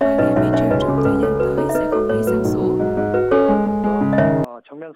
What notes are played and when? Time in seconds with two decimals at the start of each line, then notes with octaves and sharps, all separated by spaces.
0.01 C#4 C#5 E5
0.18 B1 B4 D#5
0.36 B1 C#5 E5
0.53 C#4 C#5 E5
0.70 C#2 B4 D#5
0.82 F#4
0.88 C#3 G#4
0.98 A4
1.05 C#2 B4
1.23 C#3 A4 C#5
1.36 A4
1.40 F#4 B4
1.57 D#4 A4 C#5
1.69 E5
1.75 D#4 B4 D#5
1.92 F#4 A4 C#5
2.09 A2 A4 C#5
2.27 F#3 B4
2.45 B1
2.62 F#3
2.79 G#2
2.97 G#2
3.14 F#4 B4
3.31 C#4 A4 C#5
3.48 G#3
3.66 G#3
3.84 G#3
4.01 C#3
4.13 D#5
4.18 D#3 C#5 E5